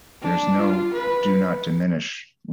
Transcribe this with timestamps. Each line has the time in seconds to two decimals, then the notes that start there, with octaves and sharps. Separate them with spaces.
0.22 D4
0.59 F4
0.94 B4